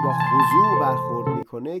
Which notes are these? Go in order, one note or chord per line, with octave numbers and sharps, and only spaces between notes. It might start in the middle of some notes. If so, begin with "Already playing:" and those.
Already playing: C3 E3 A5 C6
G#5
A5
C6
A5
C6
A5
A4
C5
C#3 A4